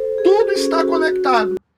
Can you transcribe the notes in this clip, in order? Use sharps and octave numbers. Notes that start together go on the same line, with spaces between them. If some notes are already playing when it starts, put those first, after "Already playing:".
Already playing: A4 C5
G#4
F#4
C#4
F#4
F#4
F#4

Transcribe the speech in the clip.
Tudo está conectado.